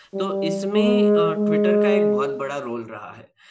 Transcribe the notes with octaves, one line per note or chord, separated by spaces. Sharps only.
G3
G#3
G#3